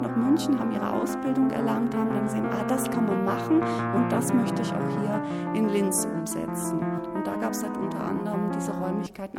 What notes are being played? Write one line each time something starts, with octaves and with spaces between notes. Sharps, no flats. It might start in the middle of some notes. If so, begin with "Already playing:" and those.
Already playing: B2
C4
G#3
C4
C4
G#3
F4
C4
C#3
A3
C#3
C#3
A3
C3
C3
A#3
A#3
C3
F3
A#3
A#2
A#3
A#2
A#2
F3
C#3
G3
E3
E3
C#3
C#3
D4
F3
D4
F3
D4
A3
A3
E4
F3
E4
F3
F3
D#4
G#3
B3
B3
E3
G#3
F3
F3
C#4
F3
F3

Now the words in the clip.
nach München, haben ihre Ausbildung erlangt, haben dann gesehen, ah, das kann man machen und das möchte ich auch hier in Linz umsetzen. Und da gab es halt unter anderem diese Räumlichkeiten